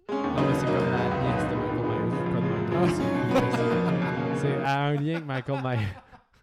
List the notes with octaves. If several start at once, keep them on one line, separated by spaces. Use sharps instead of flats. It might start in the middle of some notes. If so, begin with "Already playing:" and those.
G#3 C#4
D#2
C#3 F#3 B3 D#4
B2
F#3 A#3 D#4
F#2
D#3 G#3 B3
C#2
B2 F#3 B3 D#4
G#2
D#3 G#3 B3
A#2
G#3 B3 D#4
F2
C#3 F3 B3
F2
C#3 F3 G#3
F#2
C#3 F3 G#3
G#2
F#3 C#4
B2
F#3 B3
B2
A#3 D#4
F2
C#3 F#3
B2
A#3 C#4
C#3
F#3 A#3 D#4